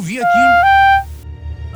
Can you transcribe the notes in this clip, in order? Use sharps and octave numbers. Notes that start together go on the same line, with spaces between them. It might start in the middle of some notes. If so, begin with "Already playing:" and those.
F5
G5